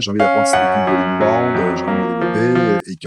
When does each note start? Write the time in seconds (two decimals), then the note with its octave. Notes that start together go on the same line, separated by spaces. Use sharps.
0.20 C#4 F5
0.53 F#2 F#5
0.87 F#2
1.21 F#3
1.54 F2
1.88 A#3
2.21 F3
2.55 F3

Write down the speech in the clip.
j'ai envie d'apprendre ces techniques de l'inbound, euh, j'ai envie de me développer et qui